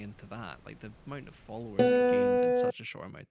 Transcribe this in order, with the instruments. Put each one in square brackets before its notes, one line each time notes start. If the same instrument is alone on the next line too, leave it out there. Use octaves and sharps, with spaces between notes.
[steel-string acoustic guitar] B3